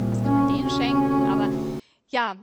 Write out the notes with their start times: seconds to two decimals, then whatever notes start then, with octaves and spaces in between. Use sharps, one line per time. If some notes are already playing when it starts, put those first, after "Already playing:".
Already playing: C2 A#2
0.23 C#4
0.60 D2 C3 C#4